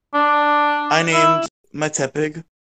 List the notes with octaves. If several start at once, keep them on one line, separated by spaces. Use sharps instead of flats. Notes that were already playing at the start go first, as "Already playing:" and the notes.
D4
E4